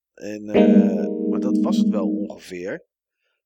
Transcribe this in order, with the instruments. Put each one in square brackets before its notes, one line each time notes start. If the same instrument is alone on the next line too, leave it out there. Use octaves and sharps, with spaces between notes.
[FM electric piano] G3 G#3 A#3 D#4